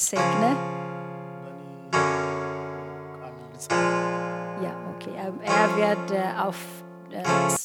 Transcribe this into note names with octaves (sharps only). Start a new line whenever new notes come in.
C#3 F3 A#3 C#4
F#2 D3 F#3 A#3 C#4
A#2 F3 G#3
F3 A3 C#4 F4
C#3 F3 A3 C#4